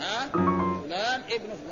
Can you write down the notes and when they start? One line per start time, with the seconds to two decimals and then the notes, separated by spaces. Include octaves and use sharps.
0.34 F#2 F3 D#6
0.47 C#6
0.59 C6